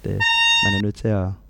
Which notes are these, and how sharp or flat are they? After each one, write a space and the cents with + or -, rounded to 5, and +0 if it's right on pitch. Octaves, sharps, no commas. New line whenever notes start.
A#5 -15